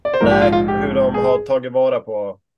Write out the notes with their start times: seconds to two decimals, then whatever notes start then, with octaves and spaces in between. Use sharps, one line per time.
0.05 D5
0.14 C5
0.20 A#1 G#2 F3 A#4
0.31 G4
0.41 F4
0.52 F4
0.68 G4
1.14 G#4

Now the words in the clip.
Nej, hur de har tagit vara på